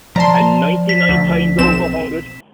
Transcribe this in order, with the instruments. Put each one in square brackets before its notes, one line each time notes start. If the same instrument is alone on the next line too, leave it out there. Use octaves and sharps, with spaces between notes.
[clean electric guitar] F3 D5 A5 [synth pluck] A#5 C6
[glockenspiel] B6
[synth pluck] D2
B1 C4 E7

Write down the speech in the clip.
And 99 times over 100,